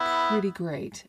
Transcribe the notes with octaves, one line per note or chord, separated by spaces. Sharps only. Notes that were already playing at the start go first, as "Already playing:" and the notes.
Already playing: B3 E4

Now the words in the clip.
pretty great